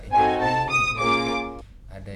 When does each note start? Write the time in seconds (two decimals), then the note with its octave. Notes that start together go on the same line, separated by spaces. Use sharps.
0.12 C4 D#4 F#4 A4 G#5
0.41 A5
0.70 D#6
0.98 A#3 C#4 F4 G#4 D6